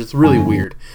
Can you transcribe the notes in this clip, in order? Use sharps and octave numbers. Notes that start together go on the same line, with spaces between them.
G1 F2 D3 G#5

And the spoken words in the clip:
It's really weird.